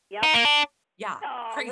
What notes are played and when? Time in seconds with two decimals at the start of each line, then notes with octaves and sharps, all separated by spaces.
0.23 D#4
0.34 A#3
0.45 D4